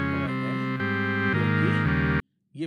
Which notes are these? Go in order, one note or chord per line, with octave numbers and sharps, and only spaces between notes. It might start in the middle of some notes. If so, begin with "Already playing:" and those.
Already playing: F2 C#3 G#3 C#4
C3 G3 C4
G#2 G3 C4 G4
G#2 D#3 A#3
D#2 C#3 G3 A#3